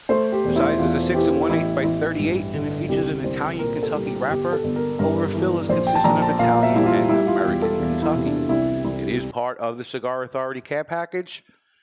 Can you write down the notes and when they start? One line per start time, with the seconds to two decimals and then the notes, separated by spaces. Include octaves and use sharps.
0.09 A3 C5
0.32 G4
0.44 E1
0.56 E4
0.79 E2 F4
1.14 E3 G4
1.49 A1 E4
1.84 A1 E4
2.19 G2
2.54 D3
2.89 C2 G4
3.24 C2 C5
3.59 A#2 A#4
3.83 A4
3.94 G3
4.06 G4
4.29 G1 G4
4.53 A4
4.64 G1
4.76 A#4
4.99 G2 A#4
5.34 E3
5.69 A#1 C5
5.87 G5
5.95 A5
6.04 A#1 A#5
6.22 A5
6.39 A#2 F5
6.63 E5
6.75 G3 E4
6.86 F4
7.09 G3 E4
7.27 F4
7.44 E1 G4
7.62 A4
7.79 E2
8.02 E4
8.14 C3
8.26 D4
8.49 C2 E4
8.84 C2 E4